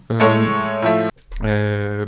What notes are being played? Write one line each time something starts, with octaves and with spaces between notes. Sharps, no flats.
A2 G#3 A4 C#5
A2 F3 A3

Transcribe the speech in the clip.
e, e,